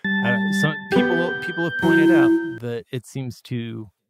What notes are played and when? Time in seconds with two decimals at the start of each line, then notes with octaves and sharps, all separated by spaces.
0.04 G3 A5 A6
0.92 B3 G4 G6
1.82 F#3 E4